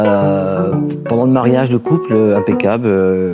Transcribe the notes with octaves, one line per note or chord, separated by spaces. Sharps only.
B4
D3
F3
D3
C#5
A#3
F#4
C#5
A#4
B3